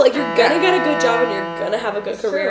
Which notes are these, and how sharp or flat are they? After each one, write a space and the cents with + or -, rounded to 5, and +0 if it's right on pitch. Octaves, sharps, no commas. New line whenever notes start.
E3 +20